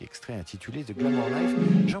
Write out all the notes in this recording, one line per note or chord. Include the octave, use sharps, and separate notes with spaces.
B3 G4 G#4 C#5 F5 A5
D3 F3 G3 A3 G#4